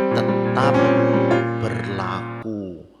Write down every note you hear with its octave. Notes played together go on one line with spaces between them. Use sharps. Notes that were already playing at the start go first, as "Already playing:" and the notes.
Already playing: G3 C4
A#2
G3
A#2
A#2 C4
A#2 C#4
C4
A#2
G3
A#2 F4